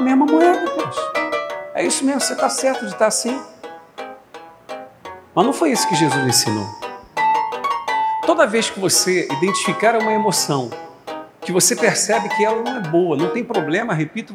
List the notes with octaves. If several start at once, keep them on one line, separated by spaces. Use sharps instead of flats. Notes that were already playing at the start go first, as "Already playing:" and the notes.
Already playing: D5 E5
B2
A#4
G#3 C#4 E4 B4
C5
C#5
F#3 C5 D5
C#5 D#5
B3 D#4 D5 E5
D5 E5
F#3
B3 D#4
B2 E5 F#5
D#5 F5
G#3 B3
F#5 G#5
B2
G#3 B3 D#4
E3
G#3 C4
E3
G#3 C4
F#3
A#3 C#4
F#3 G5 A5
G5 A5
A#3 C#4 G5
F#5 G#5
D3 G#5 A#5
G3 B3
D3 A5 B5
A#5 C6
G3 B3
C#6
A#5 C6
C#3 A5 B5
E3 G#3
C#3
E3 G#3
E3 A#5 C6
B5 C#6
G#3 C4 B5 C#6
A#5 C6
E3 A5 B5
G#3 C4
E3
G#3 C4 D#4
E3
G#3 C4 D#4
C#3 G#5 A#5
A5 B5
F#3 A#3
F#5 G#5
C#3
F#3 A#3 D#4
D#3 F5 G5